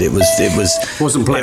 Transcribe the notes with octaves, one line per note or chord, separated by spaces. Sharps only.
E5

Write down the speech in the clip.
It was it was Wasn't playing.